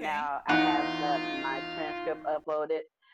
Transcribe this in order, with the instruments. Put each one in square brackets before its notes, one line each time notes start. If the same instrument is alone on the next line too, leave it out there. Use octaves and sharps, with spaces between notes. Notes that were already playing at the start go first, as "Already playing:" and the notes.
[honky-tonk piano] E2 D#4 [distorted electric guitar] F4 [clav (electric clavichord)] F#5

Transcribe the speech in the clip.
now. I have uh, my transcript uploaded,